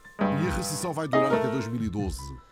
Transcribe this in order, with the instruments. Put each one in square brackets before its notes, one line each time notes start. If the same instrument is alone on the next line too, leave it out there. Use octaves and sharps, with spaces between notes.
[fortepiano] G2 G#3
D#4 G#4 D#5
A3 A#4